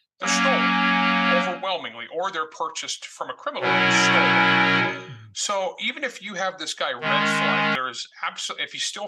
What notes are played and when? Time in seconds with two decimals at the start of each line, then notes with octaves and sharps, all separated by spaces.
0.22 F#3 A#3 C#4
3.61 B2 F#3 C#4 E4 A#4
7.01 D#3 G#3 C#4